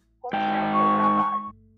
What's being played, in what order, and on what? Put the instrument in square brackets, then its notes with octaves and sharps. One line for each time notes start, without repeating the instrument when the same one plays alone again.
[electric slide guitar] G#2 G5
[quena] C#6